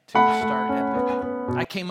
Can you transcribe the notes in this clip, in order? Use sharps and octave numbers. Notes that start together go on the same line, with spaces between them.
A3 F#5 B5
A3
C#4
B3
B3
B2